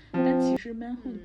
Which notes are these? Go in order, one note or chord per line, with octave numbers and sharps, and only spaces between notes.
F3 C4